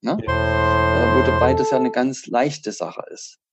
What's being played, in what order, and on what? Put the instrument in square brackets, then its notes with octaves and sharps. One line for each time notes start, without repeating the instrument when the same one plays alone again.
[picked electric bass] E1 [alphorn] A2 [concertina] C5 C6
[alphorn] A4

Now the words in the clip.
ne? Ja. Äh, wo dabei das ja eine ganz leichte Sache ist.